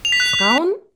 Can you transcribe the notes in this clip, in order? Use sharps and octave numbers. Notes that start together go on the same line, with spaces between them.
F7
B6
F#6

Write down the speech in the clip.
Frauen